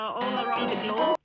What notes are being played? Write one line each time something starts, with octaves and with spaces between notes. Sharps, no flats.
C3 G#3
G4 G5
G1 C2 G2 C#5
A#3 F#5
F#2 A3 D#4 A5 B5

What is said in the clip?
all around the globe.